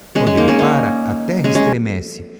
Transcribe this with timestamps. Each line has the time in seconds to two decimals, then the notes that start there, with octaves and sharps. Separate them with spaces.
0.15 G#3 C#4
0.27 G#3 C#4
0.37 A#3 D#4
0.48 G#3 C#4
0.59 A#3 D#4
1.44 G#3 C#4
1.55 G#3 C#4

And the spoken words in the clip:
Quando ele para, a terra estremece.